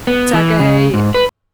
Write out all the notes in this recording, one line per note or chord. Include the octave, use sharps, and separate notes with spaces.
B3
E3
C#3
G#2
B4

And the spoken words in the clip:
zu sagen, hey,